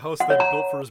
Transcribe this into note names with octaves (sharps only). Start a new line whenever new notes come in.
F#5
C#5
A#5